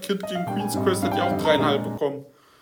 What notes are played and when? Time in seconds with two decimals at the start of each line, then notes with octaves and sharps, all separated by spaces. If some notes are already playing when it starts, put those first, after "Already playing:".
0.23 D#5
0.35 F5
0.46 A#2 G3 D4 G5
0.60 G#5
0.74 G#2 G3 C4 D#4
1.02 G#2 G3 D4 F5
1.12 G5
1.21 F5
1.30 F2 D3 G3 C4 D#4
1.45 A#5
1.58 A#2 G#3 D4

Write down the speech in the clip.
Kid gegen Queen's Quest hat ja auch dreieinhalb bekommen.